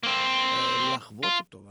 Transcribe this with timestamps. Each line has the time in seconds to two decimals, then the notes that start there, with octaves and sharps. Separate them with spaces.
0.03 A#3 C4
1.23 F4